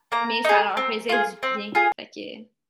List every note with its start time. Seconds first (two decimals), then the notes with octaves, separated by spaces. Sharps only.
0.12 A#3 A#5
0.45 D#4 G#4
0.77 C4
1.09 F4 G#4
1.43 C4
1.75 F4 G#4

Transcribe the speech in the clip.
mais ça leur faisait du bien. Fait que